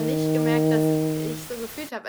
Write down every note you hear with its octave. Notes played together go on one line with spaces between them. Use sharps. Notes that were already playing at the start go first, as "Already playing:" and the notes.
Already playing: D#3